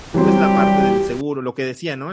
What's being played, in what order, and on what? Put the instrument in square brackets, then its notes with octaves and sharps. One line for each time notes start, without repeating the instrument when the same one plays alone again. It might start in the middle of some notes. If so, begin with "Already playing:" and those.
[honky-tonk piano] E3 F#3 C4 [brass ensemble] G3 [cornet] G4